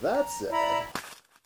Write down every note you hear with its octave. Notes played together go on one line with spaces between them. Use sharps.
A#5
E4 D5 A#5 B5